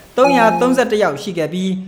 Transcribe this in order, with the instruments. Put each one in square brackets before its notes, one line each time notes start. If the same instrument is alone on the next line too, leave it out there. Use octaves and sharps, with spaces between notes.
[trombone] F3 [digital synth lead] G#5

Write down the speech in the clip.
331ယောက်ရှိခဲ့ပြီး